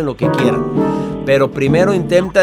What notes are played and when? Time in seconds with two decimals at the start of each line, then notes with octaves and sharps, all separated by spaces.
0.22 D3 E3 D#4 F#4 B4 C#5
0.42 A#3 B3 F#4 G4
0.75 D#3 G3 C#4 D#4 A4
1.66 D3 G#3 A#3 E4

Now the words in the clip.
en lo que quiera. Pero primero intenta